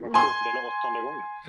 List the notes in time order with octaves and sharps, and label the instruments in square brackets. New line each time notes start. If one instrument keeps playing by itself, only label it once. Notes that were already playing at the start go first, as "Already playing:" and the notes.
[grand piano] G#5 C6